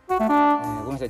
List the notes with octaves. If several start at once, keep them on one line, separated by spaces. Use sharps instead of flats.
F#4
A3
D4